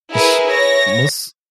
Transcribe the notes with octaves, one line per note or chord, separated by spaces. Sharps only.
E4 G#4 A#4 B4
C#5 A#6